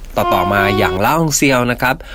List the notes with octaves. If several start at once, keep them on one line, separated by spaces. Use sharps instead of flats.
F4
F#4